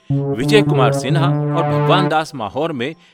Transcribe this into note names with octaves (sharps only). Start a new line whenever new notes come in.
C#3
D3
D3
C#3
D3
C#3
D3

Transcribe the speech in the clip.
विजय कुमार सिन्हा और भगवान दास माहौर में